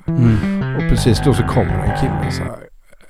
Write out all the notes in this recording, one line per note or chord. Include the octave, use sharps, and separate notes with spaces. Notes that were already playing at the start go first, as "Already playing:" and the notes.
E3
D2
G3
C3
E3
G1
G1
F2
C3
G1
G1
F2
C3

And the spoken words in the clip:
Mm. Och precis då så kommer en kille så här.